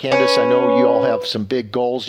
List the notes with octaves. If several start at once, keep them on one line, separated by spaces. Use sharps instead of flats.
C#4 B4